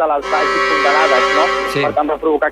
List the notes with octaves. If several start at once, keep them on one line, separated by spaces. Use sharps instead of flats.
G3 C4 C#4 C#5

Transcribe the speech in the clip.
a les valls i fondalades, no? Sí. Per tant, va provocar